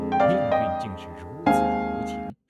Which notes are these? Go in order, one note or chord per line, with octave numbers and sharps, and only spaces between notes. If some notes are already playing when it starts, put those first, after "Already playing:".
Already playing: F2 D3 G#3 C4
G5
D5 F5
D#5 G5
D#2 D#3 G#3 C4 F5 G#5